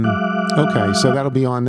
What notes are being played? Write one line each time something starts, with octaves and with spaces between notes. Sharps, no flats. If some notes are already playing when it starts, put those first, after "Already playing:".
F#3 G#3 E5 F5 D6 F#6